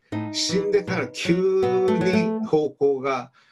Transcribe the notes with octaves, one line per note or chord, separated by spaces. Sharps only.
A2 D#4
E3
B2
F#3
B2 B3
A3
F#3
A3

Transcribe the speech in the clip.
死んでから急に方向が